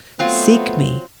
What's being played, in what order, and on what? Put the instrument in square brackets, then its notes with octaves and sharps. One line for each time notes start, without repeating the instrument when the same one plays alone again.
[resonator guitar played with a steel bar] F#3 C4 F4 [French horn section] A3 B3